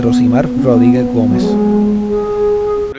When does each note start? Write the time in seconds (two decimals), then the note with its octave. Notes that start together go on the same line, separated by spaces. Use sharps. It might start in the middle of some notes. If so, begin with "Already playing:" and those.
Already playing: B3
0.47 B3
0.56 C#4
0.64 B3
1.01 B3
1.15 B3
1.28 F#3
1.41 G#3
2.09 G#4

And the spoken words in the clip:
Rosimar Rodríguez Gómez. Lo